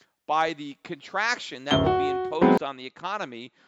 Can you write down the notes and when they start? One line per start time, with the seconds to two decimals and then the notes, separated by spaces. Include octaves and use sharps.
1.71 D1 F#2 G7
1.86 F#4
2.41 F#3 G#3 B3 C4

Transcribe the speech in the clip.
by the contraction that will be imposed on the economy